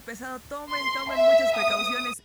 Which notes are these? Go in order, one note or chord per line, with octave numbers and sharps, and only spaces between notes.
C6
E5
D#6